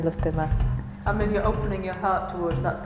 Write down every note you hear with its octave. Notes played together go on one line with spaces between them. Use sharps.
B2
C3
B2
A2
B2
C3
G2
F2
B2
C3
D3
C3